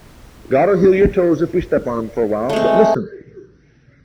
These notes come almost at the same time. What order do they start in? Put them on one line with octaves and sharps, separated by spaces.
A3 G#3 C4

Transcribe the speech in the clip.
God will heal your toes if we step on them for a while, but listen.